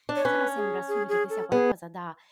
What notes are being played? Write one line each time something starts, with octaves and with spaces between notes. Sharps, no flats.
D4
C#5
C#4 B4
G#4
G#4
G#4
A4
B3 G#4